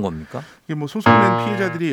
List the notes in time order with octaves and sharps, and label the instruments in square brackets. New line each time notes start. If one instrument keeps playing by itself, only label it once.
[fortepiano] A#2